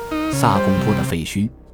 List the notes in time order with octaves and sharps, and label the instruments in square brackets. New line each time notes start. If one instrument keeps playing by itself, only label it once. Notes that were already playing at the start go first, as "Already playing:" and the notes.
Already playing: [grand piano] A#4
[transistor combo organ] D#4
C#3
[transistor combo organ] G3 [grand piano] C5
[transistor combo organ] C3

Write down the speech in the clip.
萨贡托的废墟，